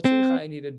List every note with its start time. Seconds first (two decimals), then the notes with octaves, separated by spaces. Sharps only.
0.05 C4